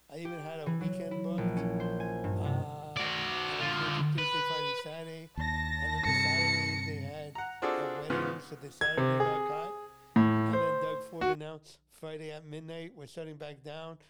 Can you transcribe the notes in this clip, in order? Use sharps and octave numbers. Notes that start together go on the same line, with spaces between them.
G4
E3
F#3
E4
A#1
C#4
C5
G#5
G2
C3
F#4 D5
D3 F4
B4
D#2 A5 A#6
G2 C3 C#7
F#5 A#5
C4 D4 F4 F#4 G#4 A4
G#2 C#3 B3 F4
G#6
C3
G#4
A2
C5
F#4